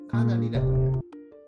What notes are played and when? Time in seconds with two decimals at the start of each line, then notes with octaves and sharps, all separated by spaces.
0.13 A#2
0.55 D#1 C3